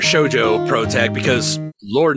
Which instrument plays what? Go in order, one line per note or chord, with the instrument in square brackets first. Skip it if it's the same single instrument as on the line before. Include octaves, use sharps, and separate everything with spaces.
[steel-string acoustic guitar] D#3 D#4
D#3 F4
G#2 G4
D#3